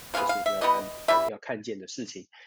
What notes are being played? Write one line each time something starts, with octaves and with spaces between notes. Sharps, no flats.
C3 E3 G#3 B3 F5
F5
E5
E3 G3 B3 D#5
E3 G3 E5